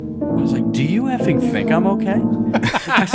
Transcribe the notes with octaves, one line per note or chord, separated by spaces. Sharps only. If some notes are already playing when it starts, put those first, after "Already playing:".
Already playing: F1 D#2 D#3
D4
A#1 A2 E3 C#4
D#2 C#3 E3 C4
B3
A#3
A#3
A3
A#1 G#2 F3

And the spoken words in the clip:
I was like, "Do you effing think I'm okay?" I